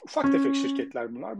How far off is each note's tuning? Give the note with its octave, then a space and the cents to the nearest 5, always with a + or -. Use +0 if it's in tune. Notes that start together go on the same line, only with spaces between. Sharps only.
C#4 -10